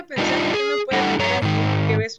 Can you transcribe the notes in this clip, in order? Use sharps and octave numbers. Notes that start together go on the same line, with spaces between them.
G3 D4 D#4 F4
G#4
G3 A3 D4 E4 A4 F#5
G2 C#5 A#5
G#2 D#3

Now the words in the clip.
aprendizaje que uno puede tener aquí, que ves